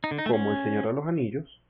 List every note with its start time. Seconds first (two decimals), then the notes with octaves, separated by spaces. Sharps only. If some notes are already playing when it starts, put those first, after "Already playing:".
0.04 D#4
0.11 D3
0.18 D#4
0.26 A3
0.33 C#4